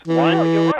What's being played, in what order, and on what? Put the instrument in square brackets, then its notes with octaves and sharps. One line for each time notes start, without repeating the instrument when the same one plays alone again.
[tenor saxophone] E3